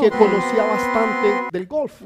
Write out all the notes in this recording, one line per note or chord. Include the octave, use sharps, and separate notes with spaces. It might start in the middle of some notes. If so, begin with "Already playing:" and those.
B3 C4 F#4 B4 C6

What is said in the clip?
que him conocía bastante del golf.